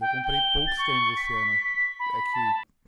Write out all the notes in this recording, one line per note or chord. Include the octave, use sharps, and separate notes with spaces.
G5
G7
A6
C#6
B6
B5
A5